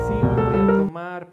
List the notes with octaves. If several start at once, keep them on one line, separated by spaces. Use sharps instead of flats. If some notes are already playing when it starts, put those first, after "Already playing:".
Already playing: A#1 A#4
C#2
B2
C#2 A4
G3 A4
A#4